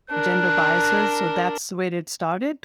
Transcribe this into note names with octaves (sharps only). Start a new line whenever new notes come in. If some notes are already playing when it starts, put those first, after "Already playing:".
D4 A#4 F#6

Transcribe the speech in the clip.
gender biases. So that's where it started.